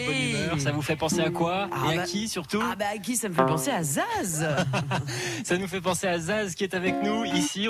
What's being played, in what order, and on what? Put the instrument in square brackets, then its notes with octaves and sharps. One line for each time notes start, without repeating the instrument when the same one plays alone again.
[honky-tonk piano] F3
[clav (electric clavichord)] C3
[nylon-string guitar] C#4 F4
[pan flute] D4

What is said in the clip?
la bonne humeur, ça vous fait penser à quoi Ah Et bah- à qui surtout Ah bah à qui ça me fait penser à Zaz Ça nous fait penser à Zaz qui est avec nous ici.